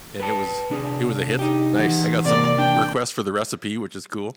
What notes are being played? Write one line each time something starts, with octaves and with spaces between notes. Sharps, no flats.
B4 G5 A5
C3 D4 G#4
D#4 G4
E3 F#5
C3 A#3 D5
D4 G5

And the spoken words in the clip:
And it was it was a hit. Nice. I got some requests for the recipe, which is cool.